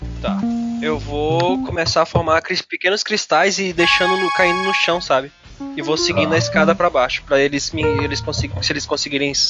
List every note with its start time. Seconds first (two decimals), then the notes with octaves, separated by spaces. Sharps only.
0.02 A#1
0.28 G3
0.43 A#3
0.94 G#1
1.30 C3
1.49 C4
3.78 G#5 C#6 G#6
5.60 C#4
5.81 E4
5.98 F4
6.11 G#2
6.25 E5
6.40 D5
6.54 G3
7.83 D#2 A2 A#4